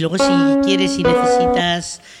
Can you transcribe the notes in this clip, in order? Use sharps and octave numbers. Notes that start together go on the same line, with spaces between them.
C#4
B3